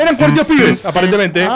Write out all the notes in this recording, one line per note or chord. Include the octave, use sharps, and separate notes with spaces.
D3
F#3 B3
F#3